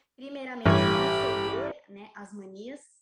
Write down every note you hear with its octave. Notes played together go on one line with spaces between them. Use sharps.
A1 G2 G4 C#5 B5 G#6